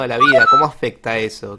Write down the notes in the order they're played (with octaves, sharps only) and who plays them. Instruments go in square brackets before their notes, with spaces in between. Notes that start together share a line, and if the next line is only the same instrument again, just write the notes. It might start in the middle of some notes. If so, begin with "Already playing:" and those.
[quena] D6
F#6
E5
F#6
E6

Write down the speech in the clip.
de la vida, ¿cómo afecta eso?